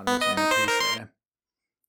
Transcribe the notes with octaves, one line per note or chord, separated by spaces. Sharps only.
B3
D#5
D#4
C5
A#4
C6